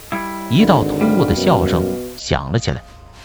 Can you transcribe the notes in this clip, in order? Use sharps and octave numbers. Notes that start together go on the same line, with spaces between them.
G3 E4
G#1 D3
G3 F4
F#2 B2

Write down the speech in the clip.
一道突兀的笑声。响了起来，